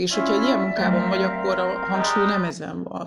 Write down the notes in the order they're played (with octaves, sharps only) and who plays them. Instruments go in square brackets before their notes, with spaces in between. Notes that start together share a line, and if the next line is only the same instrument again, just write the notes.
[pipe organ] C#4 E4 F4 [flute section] D5 E5
[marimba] F#3 A3 [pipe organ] C4 A#4 F5
[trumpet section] G3 G#3 D#4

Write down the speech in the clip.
És hogyha egy ilyen munkában vagy, akkor a hangsúly nem ezen van.